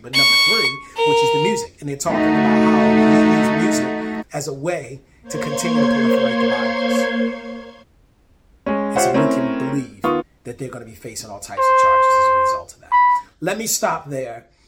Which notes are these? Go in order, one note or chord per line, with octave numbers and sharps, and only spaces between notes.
C#6
A#4
A3 D#4 F#4
A#3 C5 C#5 C6 G#6
G#3 C#4
F4 G4 C5 C#5 E5 F#5
A3 C4 C#4 E4 A#4
D#3 B3 F4 C#6 D#6
C5
B5